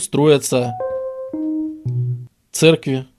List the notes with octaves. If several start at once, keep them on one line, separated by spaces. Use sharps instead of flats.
F#5
C5
D#4
B2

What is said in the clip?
строятся церкви,